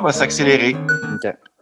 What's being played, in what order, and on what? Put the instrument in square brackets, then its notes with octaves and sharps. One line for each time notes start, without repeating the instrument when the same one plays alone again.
[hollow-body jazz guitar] D2 D3 A3 [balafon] A#4 D#5
[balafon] C4 C5
[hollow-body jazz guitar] D3 D#3 C#5
[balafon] A#4 [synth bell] F#6
[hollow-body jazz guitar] D3 D#3 A#3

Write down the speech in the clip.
va s'accélérer. OK.